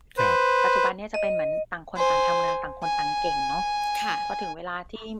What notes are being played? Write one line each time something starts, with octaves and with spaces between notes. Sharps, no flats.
B4 C5
D#5
C5 G#5
G#5